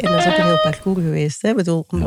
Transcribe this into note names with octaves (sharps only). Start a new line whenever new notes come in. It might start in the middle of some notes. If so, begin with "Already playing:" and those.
D#5
F4
D#4
D#5